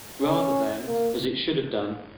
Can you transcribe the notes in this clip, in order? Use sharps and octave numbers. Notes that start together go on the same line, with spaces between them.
C#4
A#3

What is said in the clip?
rather than, as it should have done,